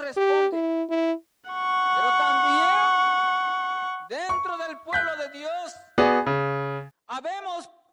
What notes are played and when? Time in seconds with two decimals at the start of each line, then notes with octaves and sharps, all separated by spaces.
0.17 G4
0.53 E4
0.90 E4
1.51 F#5 C#6
4.29 C#6
4.93 F#6 G6 B6
5.98 B3 F#4 G#4 D5
6.26 C#3